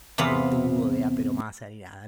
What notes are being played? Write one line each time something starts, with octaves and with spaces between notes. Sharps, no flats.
E2 C3 B3 F5